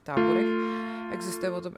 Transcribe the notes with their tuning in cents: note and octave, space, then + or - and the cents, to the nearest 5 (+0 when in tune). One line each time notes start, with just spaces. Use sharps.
A3 +25 F4 +0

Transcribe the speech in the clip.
táborech. Existuje o tom